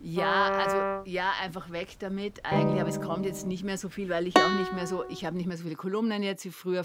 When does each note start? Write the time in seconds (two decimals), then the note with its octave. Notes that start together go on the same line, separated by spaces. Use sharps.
0.18 G3
2.52 D3 G3 G#3 D#4 B4
4.36 F#4